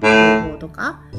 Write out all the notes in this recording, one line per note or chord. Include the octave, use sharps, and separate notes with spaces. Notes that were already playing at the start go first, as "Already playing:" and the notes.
A2